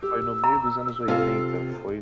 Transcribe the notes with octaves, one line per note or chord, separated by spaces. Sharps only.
G4 E6
A#5
C3 F4 A4 F5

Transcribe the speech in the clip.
foi no meio dos anos 80, foi